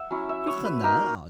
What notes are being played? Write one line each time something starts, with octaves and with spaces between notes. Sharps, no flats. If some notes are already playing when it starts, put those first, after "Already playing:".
Already playing: E5 F#5
F#3 C#4 E4
E5
C#5
B4
A#3 D#4 A#4